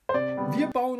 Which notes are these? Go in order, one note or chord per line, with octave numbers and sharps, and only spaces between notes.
C5
C3 D5
G3 B3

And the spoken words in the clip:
wir bauen